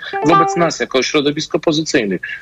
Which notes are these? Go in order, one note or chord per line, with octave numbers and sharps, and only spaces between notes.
G4
A4
G4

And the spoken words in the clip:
wobec nas, jako środowisk opozycyjnych.